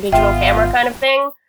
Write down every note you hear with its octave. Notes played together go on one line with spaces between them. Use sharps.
G#1 B3 F4 E5 G5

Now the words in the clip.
digital camera kind of thing.